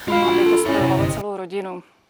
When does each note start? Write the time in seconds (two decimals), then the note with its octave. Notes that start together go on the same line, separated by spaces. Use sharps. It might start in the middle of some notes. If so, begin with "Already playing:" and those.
0.08 G#3 F4 F5 B5
0.22 F#4
0.46 A4
0.66 C#4 E4 C#5 E5
0.81 C3
0.98 G1 D#5